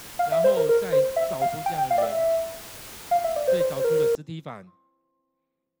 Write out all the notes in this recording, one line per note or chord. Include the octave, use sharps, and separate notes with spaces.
F5
E5
C5
A#4
A#4
C5
E5
F5
G5
G5
F5
D5
E5
F5
E5
D5
C5
C5
C5
A#4